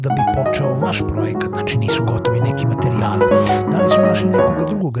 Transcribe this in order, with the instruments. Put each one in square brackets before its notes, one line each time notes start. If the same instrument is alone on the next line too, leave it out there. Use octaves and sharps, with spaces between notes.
[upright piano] G#2 F#5
G#5
D#3 F#5
E5
F#3 D#5
G#2 C#5
G#2 A#4
D#3 F#4
F#3 E4
G#2 F#4
F#2 G#4
C#3
E3 A#4
F#2
F#2 B4
C#3
E3
F#2
G#2
F#3
B4
G#2 C#5
F#3 F#5
G#2
C#5
F#3
D#5
C#5
G#2 D#5
F#3
B4
D#2 C#5
D#3 C#5